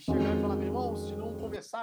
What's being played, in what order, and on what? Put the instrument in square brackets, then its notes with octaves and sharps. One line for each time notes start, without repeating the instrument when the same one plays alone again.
[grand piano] F2 D#3 G#3 C#4 F#4